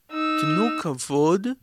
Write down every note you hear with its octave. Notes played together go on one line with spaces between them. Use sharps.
D#4 E6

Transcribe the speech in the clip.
תנו כבוד